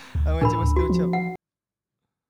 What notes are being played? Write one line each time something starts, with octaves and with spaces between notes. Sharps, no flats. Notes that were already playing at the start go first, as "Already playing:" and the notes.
D2
A2 D4 A#4 B5
D2
F#4
F3
F#5